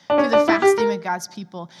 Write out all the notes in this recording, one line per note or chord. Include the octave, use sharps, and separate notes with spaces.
D4
C#4
D4
E4
G4
A#4